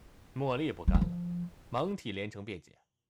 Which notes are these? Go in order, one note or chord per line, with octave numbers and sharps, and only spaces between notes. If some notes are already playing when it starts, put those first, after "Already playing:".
G3
A#3
F3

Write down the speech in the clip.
茉莉不干了，忙替连城辩解